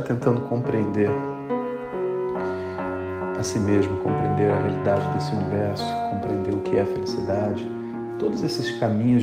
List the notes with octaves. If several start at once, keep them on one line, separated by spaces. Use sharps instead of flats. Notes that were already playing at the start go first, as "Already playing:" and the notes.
C#3
C#3
C#3
B3
F#3
F#2
F#2
F#2
F#3
D3
F#2
D3
F#2
A#3
F#3
F#3
A#2
A#2
A#2
A#2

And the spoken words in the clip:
tentando compreender a si mesmo, compreender a realidade desse universo, compreender o que é felicidade. Todos esses caminhos